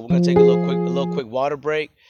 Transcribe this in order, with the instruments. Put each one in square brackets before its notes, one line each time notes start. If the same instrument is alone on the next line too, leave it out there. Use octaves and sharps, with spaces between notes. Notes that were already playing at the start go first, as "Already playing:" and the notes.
[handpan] F3
[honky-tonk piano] G#4